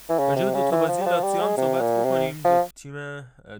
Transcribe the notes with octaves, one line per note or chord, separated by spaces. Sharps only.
E3
C#3
C3
C#3
E3
F3
G3
F3
G3
G#3
C3
A#2
C3
F3